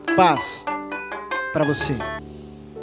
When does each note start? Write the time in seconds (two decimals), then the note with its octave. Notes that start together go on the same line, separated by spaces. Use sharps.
0.08 E4
0.36 B5
0.67 D4
0.92 B4
1.12 G#3
1.31 C5
1.63 G#5
1.81 G#4
2.00 A3